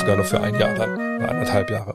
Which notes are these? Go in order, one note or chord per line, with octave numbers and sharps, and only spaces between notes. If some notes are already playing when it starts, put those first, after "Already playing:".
Already playing: F#3 D#5
G#3 F5
D#5
D#5
F#3
G#3 C#5
F#3
B4
F#3
A#3 D#5
C#5
B3 D#5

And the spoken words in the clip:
sogar nur für ein Jahr dann oder anderthalb Jahre.